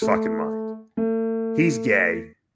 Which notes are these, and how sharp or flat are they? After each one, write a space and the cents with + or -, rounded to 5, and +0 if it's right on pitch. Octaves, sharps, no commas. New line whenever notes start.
A3 +0
A3 +40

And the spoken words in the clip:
fucking mind. He's gay,